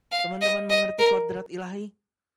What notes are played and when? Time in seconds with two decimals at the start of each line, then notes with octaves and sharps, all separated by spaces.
0.12 F5
0.41 D#5
0.70 D#5
0.99 A#4